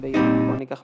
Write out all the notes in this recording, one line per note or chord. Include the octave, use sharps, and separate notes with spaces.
A#2 G3 C4 D#4